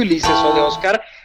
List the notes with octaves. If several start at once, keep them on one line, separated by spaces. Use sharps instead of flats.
E3 E4 B4 F5 G5 A5 C#6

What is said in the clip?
Ulises, O de Oscar.